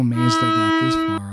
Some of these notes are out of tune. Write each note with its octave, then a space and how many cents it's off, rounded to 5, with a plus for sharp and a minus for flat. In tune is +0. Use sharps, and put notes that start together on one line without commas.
E4 -30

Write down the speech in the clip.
amazed I got this far.